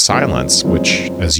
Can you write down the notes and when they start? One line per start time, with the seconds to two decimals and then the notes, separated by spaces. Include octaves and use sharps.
0.10 F#1 F#2 F3 G#3 C4
0.64 F#1 F#2 F3 G#3 C4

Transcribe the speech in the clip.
silence, which, as